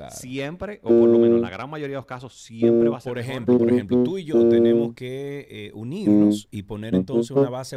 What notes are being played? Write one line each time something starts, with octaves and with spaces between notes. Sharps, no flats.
A#2
A#2
B2
A#2
B2
B2
A#2
G#2
F#2
A#2
C#3